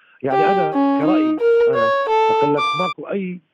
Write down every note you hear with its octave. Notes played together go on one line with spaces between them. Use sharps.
G4
C#4
D#4
A#4
C#5
A4
D6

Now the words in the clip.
يعني أنا كرأيي أنا أقول لك ماكو اي